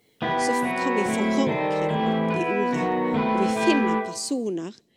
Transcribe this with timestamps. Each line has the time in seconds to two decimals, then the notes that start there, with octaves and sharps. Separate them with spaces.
0.22 B3 E4 G4 B4
0.63 F#3 C4 F#4 B4
1.05 F#3 A3 C4 E4
1.47 D#3 G3 D#4 A4 C5
1.89 E3 A3 C4 E4 G4
2.30 B3 E4 B4
2.73 D#3 F#3 B3 F#4
3.14 A3 C4 E4 B4
3.56 A3 E4 G4 B4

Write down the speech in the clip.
så kan vi forankre det opp i ordet. Og vi finner personer